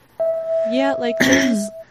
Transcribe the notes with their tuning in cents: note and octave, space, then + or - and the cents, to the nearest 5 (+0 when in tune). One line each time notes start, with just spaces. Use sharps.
E5 -15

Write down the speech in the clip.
Yeah, like there's